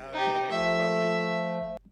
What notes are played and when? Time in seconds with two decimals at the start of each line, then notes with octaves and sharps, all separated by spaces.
0.13 D#4 G4
0.50 F3 A3 E5